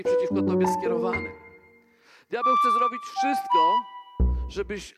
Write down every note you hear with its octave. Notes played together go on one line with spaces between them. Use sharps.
B4
G2
F#3
A5
A#3
C7
D6
G5
B5
B1